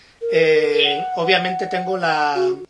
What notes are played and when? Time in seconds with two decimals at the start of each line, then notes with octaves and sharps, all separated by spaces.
0.21 A#4
0.84 F#5
1.24 F#5
2.06 F#5
2.35 F#4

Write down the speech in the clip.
eh, obviamente tengo la,